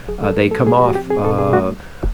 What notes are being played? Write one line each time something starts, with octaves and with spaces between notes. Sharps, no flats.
F#3 G#4
F#3 A4
A3 A#4
A3 A4
G#3 G#4
G4
F3 F#4
C4 G4
C4 G#4
B2 A4
B2 G#4
A3 F#4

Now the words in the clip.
uh, they come off uh,